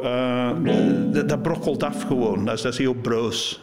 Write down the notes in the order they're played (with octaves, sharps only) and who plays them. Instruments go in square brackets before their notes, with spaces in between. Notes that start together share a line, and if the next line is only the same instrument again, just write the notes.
[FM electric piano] C3 F3 G#3 A3 B3 C#4